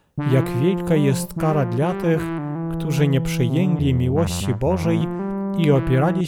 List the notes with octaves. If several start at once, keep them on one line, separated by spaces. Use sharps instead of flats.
D3
E3
F3
G3
F3
E3
G3
F3
F3
G3
F3
F3
E3
D3
E3
C3
D3
E2
F2
G2
F2
G2
F2
A2
F3
G3
E3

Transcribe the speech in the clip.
jak wielka jest kara dla tych, którzy nie przyjęli miłości Bożej i opierali